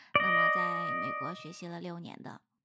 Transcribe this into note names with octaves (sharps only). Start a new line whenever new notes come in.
D5 D#5